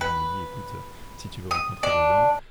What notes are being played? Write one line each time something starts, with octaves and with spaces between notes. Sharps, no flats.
B4
D#6
D4